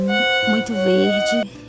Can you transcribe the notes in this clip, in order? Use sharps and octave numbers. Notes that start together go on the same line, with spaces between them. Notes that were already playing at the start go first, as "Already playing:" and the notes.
Already playing: C5
F#5
C#5 F#5
D#5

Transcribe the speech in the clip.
muito verde